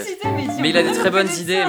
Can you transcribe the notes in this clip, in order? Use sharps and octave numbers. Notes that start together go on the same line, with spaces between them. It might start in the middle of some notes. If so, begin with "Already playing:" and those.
B1 G#2 C#4 G4 A5
D4 F5
A3 B3 E4 F#4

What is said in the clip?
idées, mais, Mais il a des très bonnes idées, ça.